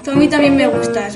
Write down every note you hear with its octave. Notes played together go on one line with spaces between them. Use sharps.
C2 A#2 F3
D5
F2 C3 F3 F5
D4
C2 A#2 F3 A#3